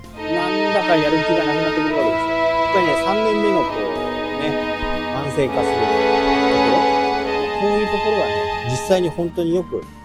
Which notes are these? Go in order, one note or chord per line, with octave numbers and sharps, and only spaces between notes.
D#4 A4 D#5
E4 B4 E5
B3 D#4 G#4 D#5
A3 C#4 G#4 B4 F#5
G#4 D#5 A5